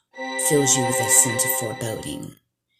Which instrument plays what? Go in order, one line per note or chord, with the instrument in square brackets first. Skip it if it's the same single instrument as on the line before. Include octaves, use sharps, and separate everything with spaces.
[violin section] C4 G4 C5 A#5 B6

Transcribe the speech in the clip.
fills you with a sense of foreboding.